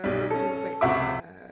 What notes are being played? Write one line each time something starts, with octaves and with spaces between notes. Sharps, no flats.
B1 G3
C#4 A4
C#2 C3 F#4 E5 C#6 D6